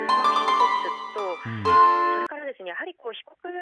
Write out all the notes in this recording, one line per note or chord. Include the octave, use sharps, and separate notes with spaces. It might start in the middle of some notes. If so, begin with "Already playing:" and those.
Already playing: A3 D4 G4
C6
D6
D6
C6
B5
D6
D4 F4 A4 C6